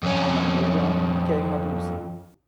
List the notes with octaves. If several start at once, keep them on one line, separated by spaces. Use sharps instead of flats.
F2 C#4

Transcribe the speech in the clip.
Romain Grosjean e Kevin Magnussen.